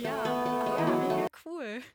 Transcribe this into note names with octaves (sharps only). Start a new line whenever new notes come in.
A3
B3
A3
G#3
E3
F#3
A3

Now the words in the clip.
Ja, aber ja. mega cool.